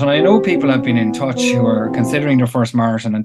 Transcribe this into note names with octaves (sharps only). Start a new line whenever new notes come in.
G#2 D#3 C4 G4
B2 E3 C4 C#4
E3 B3
B3 C5
F#2 C3 F3 C4 E4
F3